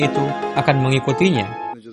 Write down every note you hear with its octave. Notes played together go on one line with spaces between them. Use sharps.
E3 G#3 C4 F4
G#4
F4
G#4
F4
A4
G#5